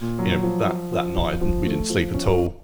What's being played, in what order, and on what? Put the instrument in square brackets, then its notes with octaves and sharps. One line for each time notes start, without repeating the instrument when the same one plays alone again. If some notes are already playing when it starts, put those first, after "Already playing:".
Already playing: [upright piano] A#2
F#3
F3
F3
F3
F3
F3
A3
F3
C#4